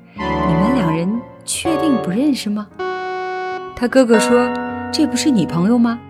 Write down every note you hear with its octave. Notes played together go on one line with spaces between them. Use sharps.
D2 E3 F#3 A5 B5 C6
D3 F4 G4 A4 C#5 F#5
F#4
B3 B4 D#5 A#5